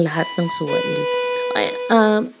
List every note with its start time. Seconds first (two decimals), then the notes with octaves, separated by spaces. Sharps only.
0.15 B5
0.67 B4